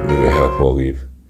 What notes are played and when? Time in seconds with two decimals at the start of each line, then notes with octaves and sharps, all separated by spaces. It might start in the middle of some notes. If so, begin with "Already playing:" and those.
Already playing: F#2 C#3 F#3
0.09 A#4 A#5
0.32 C5 C6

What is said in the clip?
äh, hervorrief.